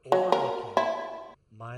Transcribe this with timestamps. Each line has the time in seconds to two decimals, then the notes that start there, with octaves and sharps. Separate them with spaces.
0.12 F#3
0.32 A#4
0.77 E4